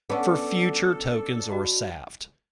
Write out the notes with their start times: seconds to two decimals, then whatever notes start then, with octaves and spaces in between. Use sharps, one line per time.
0.10 B3 C#4 D4 A4 D6
1.51 F#4 D#5 A#5